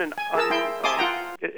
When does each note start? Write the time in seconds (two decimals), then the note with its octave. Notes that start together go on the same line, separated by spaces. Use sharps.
0.18 G#5
0.35 G#4 A#4 A5 E6
0.50 E4 G5 C6
0.84 E5 G#5 A5 C6 D6 D#6
0.98 F4 F#5 G5 A#5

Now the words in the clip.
an un um, it,